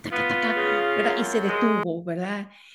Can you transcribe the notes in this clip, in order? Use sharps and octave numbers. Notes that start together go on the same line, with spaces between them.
B3 F4
C#3
F#2
G#3